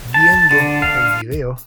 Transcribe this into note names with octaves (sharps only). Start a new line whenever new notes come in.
A5
D3
F5